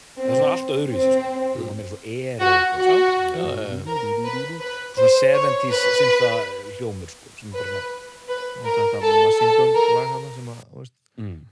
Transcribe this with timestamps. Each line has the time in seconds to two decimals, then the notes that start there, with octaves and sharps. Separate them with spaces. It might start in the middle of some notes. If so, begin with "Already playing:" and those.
0.19 C4
0.92 C4
2.40 F#4
2.76 F#4
3.87 A#4
4.24 B4
4.60 B4
4.97 C5
5.34 C#5
5.70 B4
7.55 B4
8.28 B4
8.65 A#4
9.02 A4
9.38 A4
9.75 A#4